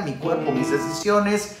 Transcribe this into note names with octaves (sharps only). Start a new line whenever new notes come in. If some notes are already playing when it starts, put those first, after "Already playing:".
D#3 A#3
G3 G4
E4 B4 C5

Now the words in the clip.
mi cuerpo, mis decisiones,